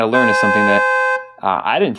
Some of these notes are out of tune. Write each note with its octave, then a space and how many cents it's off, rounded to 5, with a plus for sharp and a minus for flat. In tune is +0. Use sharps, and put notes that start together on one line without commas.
C5 -20 G#5 +0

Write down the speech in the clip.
to learn is something that uh, I didn't